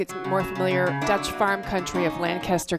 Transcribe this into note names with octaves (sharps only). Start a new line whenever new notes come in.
F#3
C#3
F#3
C#3
C#3
C#3
D3 D4 E4
F#3
A#3
A#3
D3
D3
A#2 C#4 D#4
A#2
A#3
A#2